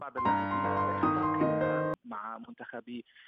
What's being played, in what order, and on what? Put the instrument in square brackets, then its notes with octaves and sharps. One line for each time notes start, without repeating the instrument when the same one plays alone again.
[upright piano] C6
G2 A#5
C6
G1
C6
D#3 D#6
C6
D#3 D#5
C5